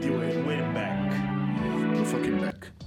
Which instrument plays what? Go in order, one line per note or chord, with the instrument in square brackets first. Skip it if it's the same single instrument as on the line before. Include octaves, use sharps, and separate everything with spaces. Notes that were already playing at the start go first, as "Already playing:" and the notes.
Already playing: [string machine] A2 E3 B3 E4 B4
C#3 G3 D4 G4
E3 A3 D4 F#4 B4
G3 D4 F#4 C#5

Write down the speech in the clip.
ديوان. we're back و fucking back